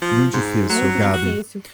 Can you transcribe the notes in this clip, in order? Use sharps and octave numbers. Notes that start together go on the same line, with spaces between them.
F3
G#2
F#3
F#4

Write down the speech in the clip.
Muito difícil, Muito Gabi. difícil.